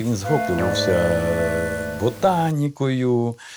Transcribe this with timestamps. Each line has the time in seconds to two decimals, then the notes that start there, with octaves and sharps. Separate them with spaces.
0.24 A3 B4 F5
0.58 G#2 D5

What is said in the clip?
Він захоплювався е, ботанікою,